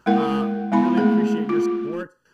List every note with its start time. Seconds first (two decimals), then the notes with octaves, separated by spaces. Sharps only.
0.06 G#3 A#3 E4 A#4 F#5
0.72 G#3 B3 E4 B5
0.97 A3 A#3 G#4
1.49 F4